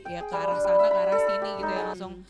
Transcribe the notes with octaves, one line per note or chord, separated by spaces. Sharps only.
G5
G#4
G3
D4
G3
E5
B5
A4
A4
G4
D#4
G#4